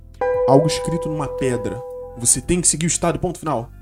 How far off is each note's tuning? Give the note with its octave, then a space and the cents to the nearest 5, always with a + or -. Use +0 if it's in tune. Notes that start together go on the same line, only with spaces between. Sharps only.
B4 +20 G5 +35 B5 +0